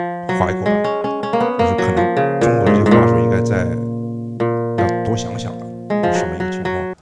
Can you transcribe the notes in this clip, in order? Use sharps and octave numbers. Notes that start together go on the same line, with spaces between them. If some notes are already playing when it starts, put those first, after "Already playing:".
Already playing: F3
F#3
G#3
C#4
C#4
C#4
A#3
B3
A#3
F#3
F3
C#3
A#2
G#2
G#2
A#2
A#2
F3
G#3
F3
F#3
F#3
F#3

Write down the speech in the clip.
滑一口板。就是可能中国的这些滑手应该在。要多想想了，这什么一个情况？